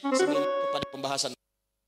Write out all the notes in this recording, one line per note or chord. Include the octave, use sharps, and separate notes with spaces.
C#4
C4
F#4
D4
C#5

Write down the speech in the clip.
sebelum masuk pada pembahasan.